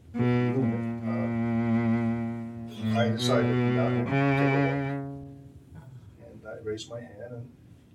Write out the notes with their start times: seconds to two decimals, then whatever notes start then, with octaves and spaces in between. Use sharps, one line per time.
0.16 B2
0.60 A#2
1.03 A#2
2.77 A2
3.21 B2
4.08 C#3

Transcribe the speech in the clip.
with the unit. Uh, I decided to come down here, and take a look. And I raised my hand and